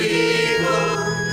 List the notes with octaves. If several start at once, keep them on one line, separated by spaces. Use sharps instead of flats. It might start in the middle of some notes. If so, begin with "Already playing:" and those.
A#4
C5